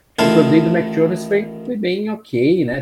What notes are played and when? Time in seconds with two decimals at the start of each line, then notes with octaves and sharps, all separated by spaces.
0.19 A1 D#3 E4 F4 F5 A5